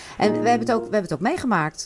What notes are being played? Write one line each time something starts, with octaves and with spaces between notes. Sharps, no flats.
A#2 D#4 G#4
F4 A#4